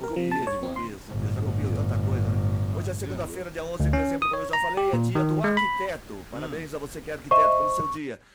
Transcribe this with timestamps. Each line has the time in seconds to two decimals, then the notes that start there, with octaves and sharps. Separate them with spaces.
0.04 A#4
0.16 F3
0.32 A5
0.47 C#5
0.63 C4
0.76 C6
1.10 G1 A2
3.80 D2
3.93 C#4
4.22 D#6
4.33 C#5
4.53 A#5
4.77 G4
4.93 A#2
5.15 D#3
5.44 G#3
5.57 B5
7.31 C5 D#5 E5 C#6